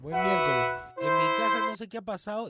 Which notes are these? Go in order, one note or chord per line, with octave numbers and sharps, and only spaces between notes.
F#4 B4 E5 F#5
E4 C5